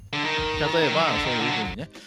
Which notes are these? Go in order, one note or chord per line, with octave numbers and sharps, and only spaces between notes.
D3
D#3
D#3
F#3
D#3
D3
D#3
D3
F#3